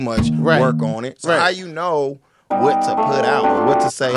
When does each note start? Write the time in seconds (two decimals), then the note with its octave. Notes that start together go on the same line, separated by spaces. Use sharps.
0.17 D#3 A#3
2.50 G3 B3 D#4
2.97 A3 E5 F5
3.42 F#3 C4 D4 G4
3.57 F4 F#4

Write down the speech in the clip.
much Right. work on it. So Right. how you know what to put out or what to say?